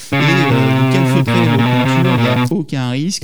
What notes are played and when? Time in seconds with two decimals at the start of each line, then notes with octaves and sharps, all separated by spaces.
0.13 C#3
0.20 D3
0.28 C#3
0.51 C3
1.27 A#2
1.46 A#2
1.58 A#2
1.66 B2
1.85 C3
2.04 C3
2.11 B2
2.18 A#2
2.25 B2
2.36 B2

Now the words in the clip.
et euh, vous calfeutrez votre monture, il n'y a aucun risque.